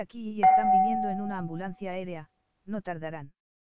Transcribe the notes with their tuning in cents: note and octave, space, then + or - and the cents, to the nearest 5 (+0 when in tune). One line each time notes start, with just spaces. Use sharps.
F#5 +25